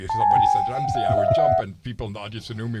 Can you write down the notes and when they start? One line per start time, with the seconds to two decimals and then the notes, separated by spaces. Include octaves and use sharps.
0.09 A5
0.20 G#5
0.31 G5
0.75 G5
0.84 F#5
0.95 F5
1.06 E5
1.17 D#5
1.28 E5
1.38 F#5